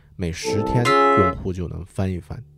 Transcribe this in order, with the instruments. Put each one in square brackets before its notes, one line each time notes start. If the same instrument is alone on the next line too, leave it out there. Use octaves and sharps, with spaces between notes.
[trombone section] C2 A4
[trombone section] C#4 G#4 [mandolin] F4 E5